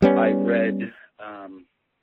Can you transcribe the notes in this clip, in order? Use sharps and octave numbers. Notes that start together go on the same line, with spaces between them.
G3 B3 C#4